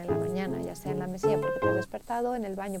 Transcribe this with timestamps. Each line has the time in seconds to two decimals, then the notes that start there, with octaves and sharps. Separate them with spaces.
0.08 A2 E3 G#3 G#4
0.47 C3 F3 A3
0.85 D3 G#3
1.23 D3 A3 A4
1.42 C5
1.62 A2 G#3 C5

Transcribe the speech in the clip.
de la mañana, ya sea en la mesilla porque te has despertado, en el baño